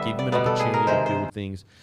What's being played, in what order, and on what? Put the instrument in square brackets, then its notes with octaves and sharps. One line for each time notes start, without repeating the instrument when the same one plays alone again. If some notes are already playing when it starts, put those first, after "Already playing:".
Already playing: [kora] D3 G3 B3 E5
D5
B2 G3 B3 D5
A4
G#4
A#4
C3 D#3 G#3 C5
C5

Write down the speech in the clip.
Give him an opportunity to build things.